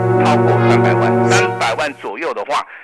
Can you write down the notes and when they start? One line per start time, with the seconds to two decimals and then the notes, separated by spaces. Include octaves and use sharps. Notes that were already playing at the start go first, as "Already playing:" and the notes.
Already playing: A#2 F#3
0.11 D#4 F#4
0.48 F4 G#4
1.23 F#4 A#4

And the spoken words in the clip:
超过三百万，三百万左右的话，